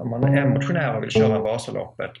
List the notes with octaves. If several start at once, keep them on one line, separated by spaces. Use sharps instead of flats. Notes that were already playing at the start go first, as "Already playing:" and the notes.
C#3
A2